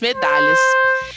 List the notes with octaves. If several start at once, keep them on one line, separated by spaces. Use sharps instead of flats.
C5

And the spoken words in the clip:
medalhas.